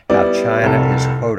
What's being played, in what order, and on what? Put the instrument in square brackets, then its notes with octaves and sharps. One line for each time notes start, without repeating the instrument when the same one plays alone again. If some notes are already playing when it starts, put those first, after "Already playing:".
[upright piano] G3 B3 E4 D5
F1 C2 A4